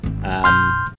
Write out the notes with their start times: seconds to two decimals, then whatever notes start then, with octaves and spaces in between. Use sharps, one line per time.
0.03 G#1 C4
0.44 B1 F#2 C6 F6 G6